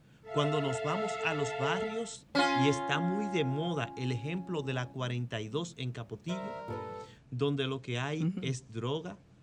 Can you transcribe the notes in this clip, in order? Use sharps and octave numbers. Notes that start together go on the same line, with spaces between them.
A4 E5 F5
C#4 F4
G3 A#4 C5 E5
G2 A#2 G3 B3 A4 B4